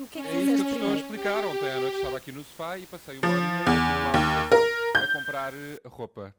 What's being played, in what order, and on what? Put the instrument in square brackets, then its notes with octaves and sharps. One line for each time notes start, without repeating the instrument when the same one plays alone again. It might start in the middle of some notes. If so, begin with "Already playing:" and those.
[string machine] C#4
G4
[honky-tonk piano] F3
E2
D#2
A#4
G6